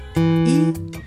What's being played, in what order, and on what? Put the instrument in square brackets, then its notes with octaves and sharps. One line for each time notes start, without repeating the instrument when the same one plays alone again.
[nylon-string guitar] E3